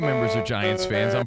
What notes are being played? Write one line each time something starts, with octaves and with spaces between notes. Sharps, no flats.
A3
F#3
F#3
G3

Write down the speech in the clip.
members are Giants fans. I'm